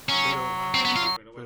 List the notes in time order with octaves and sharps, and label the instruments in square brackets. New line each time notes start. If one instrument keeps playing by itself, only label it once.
[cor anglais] F#3 [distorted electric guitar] C#4
[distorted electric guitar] C4
B3
F4